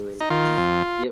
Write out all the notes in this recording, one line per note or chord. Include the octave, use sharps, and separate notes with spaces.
D#4
D#3 F4
F2